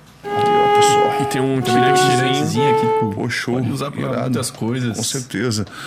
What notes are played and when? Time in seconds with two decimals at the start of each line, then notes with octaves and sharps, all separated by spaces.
0.28 G#4
1.64 F#4
2.57 A4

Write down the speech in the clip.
Aí, ó, pessoal. E, e tem um tirantezinho aqui, tipo, Pô, show. Pode usar pra irado. muitas coisas. Com certeza.